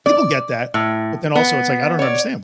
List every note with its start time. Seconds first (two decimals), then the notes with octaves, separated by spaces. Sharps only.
0.06 D5
0.74 A2
1.35 B3
1.99 C#5 D5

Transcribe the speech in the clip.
people get that. But then also it's like, I don't understand.